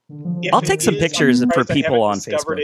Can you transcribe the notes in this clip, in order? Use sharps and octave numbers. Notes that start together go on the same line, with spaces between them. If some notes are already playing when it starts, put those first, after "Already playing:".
D3
F3
F3
D#3
D3
D3
B3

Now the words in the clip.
if I'll it take some is, pictures for surprised I people haven't on discovered Facebook,